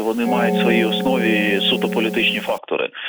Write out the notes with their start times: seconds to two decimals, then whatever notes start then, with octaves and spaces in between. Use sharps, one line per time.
0.25 F#3 G3 A3 G#4 C5 C#5